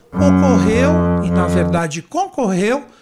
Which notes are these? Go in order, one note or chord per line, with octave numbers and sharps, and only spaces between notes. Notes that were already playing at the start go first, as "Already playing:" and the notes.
F#2
F2
F2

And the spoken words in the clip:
ocorreu e, na verdade, concorreu